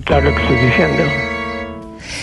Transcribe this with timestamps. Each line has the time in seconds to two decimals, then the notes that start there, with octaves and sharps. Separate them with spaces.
0.12 D#2 A3 A#3 E4 C#5 B6 C#7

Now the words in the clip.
claro lo que estoy diciendo.